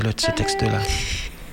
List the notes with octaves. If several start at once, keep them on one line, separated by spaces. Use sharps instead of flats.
E4
D#4
G4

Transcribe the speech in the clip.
le- ce texte-là.